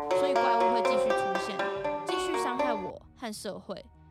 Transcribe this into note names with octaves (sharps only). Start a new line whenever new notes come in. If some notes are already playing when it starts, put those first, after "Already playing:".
Already playing: D3
F#3
A#3
F#3
C4
G4
G4
G3
D4
F#4
A#3
D4